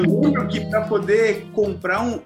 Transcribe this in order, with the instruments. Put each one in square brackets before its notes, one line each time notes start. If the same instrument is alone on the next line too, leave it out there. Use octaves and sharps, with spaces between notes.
[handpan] E3 G3 G#3